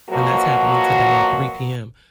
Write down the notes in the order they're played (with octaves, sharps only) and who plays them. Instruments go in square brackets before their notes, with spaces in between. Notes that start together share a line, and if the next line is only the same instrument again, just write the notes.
[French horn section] B2 F3 F#3 A#3 F#4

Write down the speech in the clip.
And that's happening today at 3 p.m.